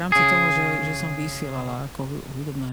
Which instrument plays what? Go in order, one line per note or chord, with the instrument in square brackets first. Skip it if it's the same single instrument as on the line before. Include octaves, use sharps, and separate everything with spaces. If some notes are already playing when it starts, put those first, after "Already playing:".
[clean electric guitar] C#3 G#4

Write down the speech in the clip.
rámci toho, že, že som vysielala ako hudobná